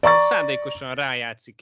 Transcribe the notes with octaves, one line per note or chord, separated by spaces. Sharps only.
D5 A#5 C#6 A6